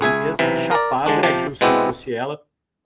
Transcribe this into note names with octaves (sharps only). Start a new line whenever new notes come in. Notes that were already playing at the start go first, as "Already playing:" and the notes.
C#2 G#4 E5 G#5
B1 C3 E3
A#4 D5
D3 G#3 D4
C3 F3 G4 G5 A5
B2 G#3 B3 C4 E4 G4